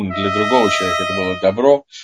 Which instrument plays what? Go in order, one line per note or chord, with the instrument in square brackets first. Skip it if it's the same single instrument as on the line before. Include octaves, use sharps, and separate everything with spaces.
[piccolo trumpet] D#5 [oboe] E5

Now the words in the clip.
но для другого человека это было добро.